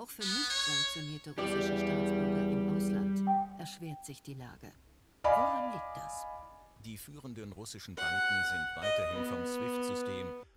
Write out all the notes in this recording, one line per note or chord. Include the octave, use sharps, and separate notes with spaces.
B3
C#5
E2 G3 G4 D5
G5
D5 D#5 F5 G#5 B5 D6
F#5
D#5
B3